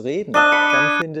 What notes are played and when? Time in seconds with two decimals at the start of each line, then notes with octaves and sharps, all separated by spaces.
0.34 D4 D#5 A5 F#6 D#7 G7
0.52 B5 C#7
0.70 G#6 D#7